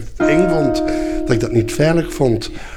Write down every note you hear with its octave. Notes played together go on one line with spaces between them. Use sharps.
D#4 F4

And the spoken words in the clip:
ik het eng vond, dat ik dat niet veilig vond.